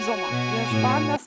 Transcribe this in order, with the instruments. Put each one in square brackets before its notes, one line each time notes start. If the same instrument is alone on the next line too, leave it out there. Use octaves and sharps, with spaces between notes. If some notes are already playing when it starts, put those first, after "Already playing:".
Already playing: [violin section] F#4 C#5 G#5
[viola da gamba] B2
A2